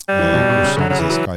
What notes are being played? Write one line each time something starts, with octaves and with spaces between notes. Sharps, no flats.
G3
E3
B2
B2
C#3
D3 F#3
C#3 F#3
E3
F#3